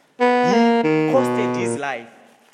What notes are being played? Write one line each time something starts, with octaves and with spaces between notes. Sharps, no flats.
B3
A#3
D#3
B2
A#2